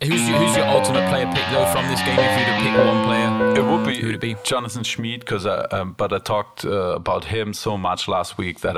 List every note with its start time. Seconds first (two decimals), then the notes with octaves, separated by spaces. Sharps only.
0.13 A#2
0.33 A2 D5
0.54 G#2 C#5
0.74 G2 C5
0.95 F#2 C#5
1.16 F2
1.35 F#2
1.56 F2 D5
1.77 F2
1.97 F#2
2.18 G2 C5
2.38 G#2
2.58 A2
2.74 B4
2.79 C5
3.40 B4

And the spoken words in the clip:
Who's your, who's your ultimate player pick though from this game? If you were to pick one player, it would be, Who would it be? Jonathan Schmid because um, but I talked uh, about him so much last week that